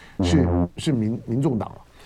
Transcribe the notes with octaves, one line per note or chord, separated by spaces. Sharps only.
G2
F2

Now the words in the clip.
是是民民众党了。